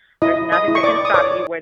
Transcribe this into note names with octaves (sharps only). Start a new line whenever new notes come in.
E4 D#5 D#6
D#5 D#6
E4
C#6
D5 D6
D#6
C#5 D5 D6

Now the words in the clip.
There's nothing that can stop you. Where